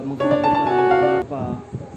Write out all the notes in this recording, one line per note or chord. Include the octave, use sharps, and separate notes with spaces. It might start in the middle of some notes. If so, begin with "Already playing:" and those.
D4 C#5
D5
A5
A5
F#4 G#5
G#5
F5
D5